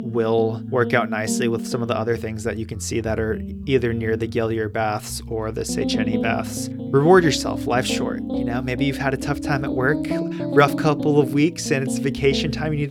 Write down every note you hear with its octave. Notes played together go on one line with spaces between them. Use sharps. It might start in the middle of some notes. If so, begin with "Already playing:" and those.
Already playing: F#3 A3 A#3
A2
A#3
A2 A3 B3
A2
A#3
A3
G3 A#3
G3
A#3
G#2
F2 A3
F2
F2
D#2
G3
D#2
G2 A#3
G2
G2
B2
C2
C2
F3 B3
C4
G#3 A3 B3
A3 B3
G#2
C3 A#3 C4
A#3 C4
D#3
B3 C#4
C2
C#4 D#4
A2 C4 D4
G#3
A#3 C4
G#3
C4
C2 B3 C#4
C2
C4 D4
C2
D#2 C#4 D#4
C#4 D#4
A3
C4 D4
D#3
C#4 D#4
F3 D4 E4
C3 D4 E4
C#4
D4
F3 C#4 D#4
A#2 B3 C#4
C#4 D#4
F3
A#2
A#3
B2 A#3 C4
C#2
A3 B3
B2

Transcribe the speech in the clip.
will work out nicely with some of the other things that you can see that are either near the Gellert baths or the Széchenyi baths. Reward yourself. Life's short. You know, maybe you've had a tough time at work, rough couple of weeks, and it's vacation time. You need